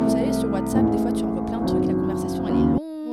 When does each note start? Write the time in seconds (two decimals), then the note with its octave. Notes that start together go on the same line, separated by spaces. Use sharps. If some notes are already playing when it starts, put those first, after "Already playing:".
Already playing: C2 C3 E3 A3
0.72 A1 A2 G#3
1.61 G#1 F#2 C#3 F#3
2.48 D#2 C#3 F#3